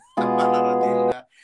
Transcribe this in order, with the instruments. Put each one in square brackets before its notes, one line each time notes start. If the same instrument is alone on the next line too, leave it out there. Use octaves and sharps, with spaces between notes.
[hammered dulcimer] B2 G#3 B3 F4 G#4
B2 G#3 B3